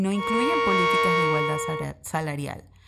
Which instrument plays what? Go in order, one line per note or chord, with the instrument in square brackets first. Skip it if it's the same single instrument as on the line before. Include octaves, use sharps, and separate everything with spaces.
[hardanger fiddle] A#4 C#6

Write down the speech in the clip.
no incluyen políticas de igualdad salarial.